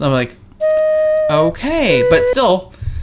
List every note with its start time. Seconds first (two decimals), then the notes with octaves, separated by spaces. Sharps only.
0.61 D#5
1.86 C#5
1.90 B4